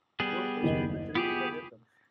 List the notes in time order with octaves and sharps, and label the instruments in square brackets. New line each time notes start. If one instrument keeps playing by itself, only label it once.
[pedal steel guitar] G3 B3 G#4
[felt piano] F#1 D#2 D#5
[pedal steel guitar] B3 G4 G#4 [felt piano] F4